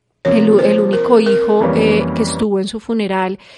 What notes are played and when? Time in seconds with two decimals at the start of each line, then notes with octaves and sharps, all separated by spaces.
0.25 C3 F3 A#3 C#5
0.59 C5
0.93 A#4
1.26 A#4
1.60 F2 E3 G3 A#3 C#4